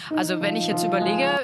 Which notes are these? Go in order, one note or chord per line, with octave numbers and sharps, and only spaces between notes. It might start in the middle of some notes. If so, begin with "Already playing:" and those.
D#4
F3
F3
G#3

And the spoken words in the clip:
Also wenn ich jetzt überlege,